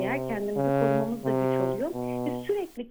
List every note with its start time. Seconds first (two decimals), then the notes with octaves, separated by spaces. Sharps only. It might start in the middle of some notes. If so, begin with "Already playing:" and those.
Already playing: C3
0.56 C#3
1.24 C3
1.93 B2